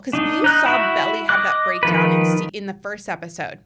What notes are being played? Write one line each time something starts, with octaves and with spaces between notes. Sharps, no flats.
D4 D#4
D#4 F#6
E4 F#4 E5
D#5 D6 F#6
D#3 F3 B4